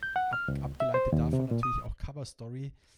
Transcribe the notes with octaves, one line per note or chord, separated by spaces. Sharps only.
G6
F#5
F6
C#2
E5
C5
D#2
C3
A#2
D#6